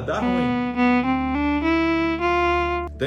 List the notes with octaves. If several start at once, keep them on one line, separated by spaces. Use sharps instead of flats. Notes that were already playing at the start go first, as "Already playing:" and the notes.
B3
B3
C4
D4
E4
F4